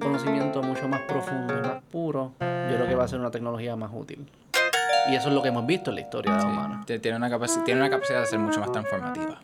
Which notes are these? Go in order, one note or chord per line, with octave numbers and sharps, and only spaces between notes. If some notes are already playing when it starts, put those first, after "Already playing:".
A#3
F4
A3
C4
G4
C5
C#5
F#3
F#3
C#3
C4
C3 F3
D#1 D#2 F#3
F4 C5 D#5
A#4 F#5 G#6 A6
D5 F5
G#3
E4
G4
C#5
E4
D#4
B2
C#5
B3
D#4